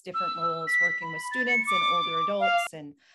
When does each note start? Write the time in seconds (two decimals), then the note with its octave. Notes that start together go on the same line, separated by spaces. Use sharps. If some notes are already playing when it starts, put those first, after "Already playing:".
0.14 E6
0.67 B6
1.02 B5
1.31 A6
1.48 C#7
1.67 D6
2.40 F5